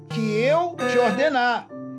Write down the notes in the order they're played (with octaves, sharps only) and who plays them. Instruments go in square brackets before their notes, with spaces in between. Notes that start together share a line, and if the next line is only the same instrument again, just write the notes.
[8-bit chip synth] D#3
[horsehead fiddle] B3 [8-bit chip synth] C5 D#6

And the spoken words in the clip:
que eu te ordenar,